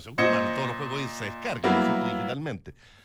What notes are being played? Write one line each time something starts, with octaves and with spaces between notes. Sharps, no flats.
A#2 C5 D#5 G#6 C#7
F#3 G3 A#3 B3 E4